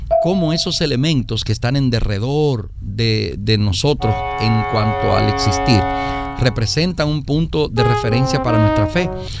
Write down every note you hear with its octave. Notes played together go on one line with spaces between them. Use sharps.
E5 F5
C#3 F#5
G#4
C4
D#4
F#3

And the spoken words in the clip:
cómo esos elementos que están en derredor de, de nosotros en cuanto al existir, representan un punto de referencia para nuestra fe.